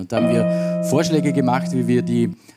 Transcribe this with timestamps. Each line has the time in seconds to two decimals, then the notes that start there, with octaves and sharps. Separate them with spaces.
0.17 F3 E4 D#5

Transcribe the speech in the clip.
Und da haben wir Vorschläge gemacht, wie wir die